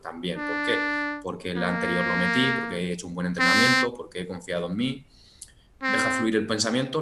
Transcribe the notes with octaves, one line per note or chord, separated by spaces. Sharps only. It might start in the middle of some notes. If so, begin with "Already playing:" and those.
D4
A#3
C4
C4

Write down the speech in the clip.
también. ¿Por qué? Porque el anterior lo metí, porque he hecho un buen entrenamiento, porque he confiado en mí. Deja fluir el pensamiento,